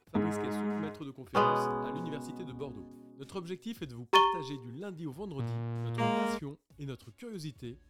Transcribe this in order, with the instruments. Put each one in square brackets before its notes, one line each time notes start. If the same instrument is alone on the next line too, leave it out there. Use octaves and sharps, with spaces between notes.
[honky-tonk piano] G#2
[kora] B2 G#3 B3 C#4
[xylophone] G4 A#5 C#6 A6 D#7 G7
[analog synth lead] A#2
[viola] G#3 [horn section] A#3